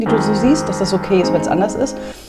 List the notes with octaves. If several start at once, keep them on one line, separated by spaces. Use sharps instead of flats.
F2 D#3 G#3 C4
G#3 C4 D#4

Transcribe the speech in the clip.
die du so siehst, dass das okay ist, wenn es anders ist